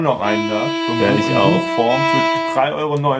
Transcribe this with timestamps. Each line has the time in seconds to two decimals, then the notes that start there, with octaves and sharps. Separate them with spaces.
0.24 E4
1.88 E4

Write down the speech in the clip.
noch einen da. So im Ja, Buch, ich in auch. Buchform für 3,99